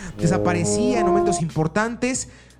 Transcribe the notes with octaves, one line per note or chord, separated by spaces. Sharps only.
G#2
G#3
F4